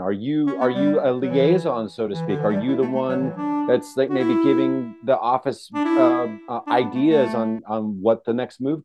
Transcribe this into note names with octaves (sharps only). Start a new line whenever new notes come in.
C#4
B3
G3
F#3
E3
E3
D3
E3
A3
G3
E4
A3
A3
F#3
D3
E3
D4
F#4
E4
D4
E4
D4
B3
A3
A3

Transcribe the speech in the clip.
Are you are you a liaison, so to speak? Are you the one that's like maybe giving the office uh, uh, ideas on on what the next move